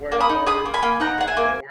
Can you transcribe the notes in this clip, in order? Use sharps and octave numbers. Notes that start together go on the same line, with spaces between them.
A#3
B5 D#6
D#4
G#4 B5 D#6
A#3
G#5 B5
A#3
D#4 F#5 A#5
G#4 F#5
E5 G#5
A#3